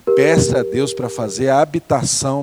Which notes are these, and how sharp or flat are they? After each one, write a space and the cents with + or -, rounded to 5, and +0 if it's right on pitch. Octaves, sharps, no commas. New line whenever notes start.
G4 +0 A#4 +25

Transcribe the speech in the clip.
peça a Deus para fazer a habitação